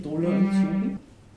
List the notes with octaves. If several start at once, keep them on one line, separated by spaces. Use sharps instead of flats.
G3